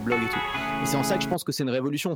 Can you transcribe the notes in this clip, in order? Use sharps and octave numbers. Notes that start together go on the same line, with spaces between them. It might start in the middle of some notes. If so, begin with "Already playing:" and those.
Already playing: F#3 C#4
F#4 A4
G#4 B4
C#5
C#3 E3 A3 C#4 G#4 B4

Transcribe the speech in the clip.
blogs et tout. Et c'est en ça que je pense que c'est une révolution.